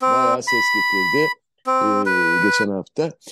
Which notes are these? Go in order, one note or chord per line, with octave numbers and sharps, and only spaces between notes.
C4
B5
C4
B4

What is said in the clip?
bayağı ses getirdi e, geçen hafta.